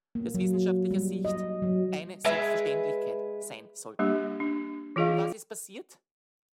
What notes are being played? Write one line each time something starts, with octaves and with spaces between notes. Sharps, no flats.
A#3
F#3
G3
D#5
F#3
G#3 G#4 B4 E5
G3 A#3 D4 G4
D4
E3 F4 G#4 D#5 F5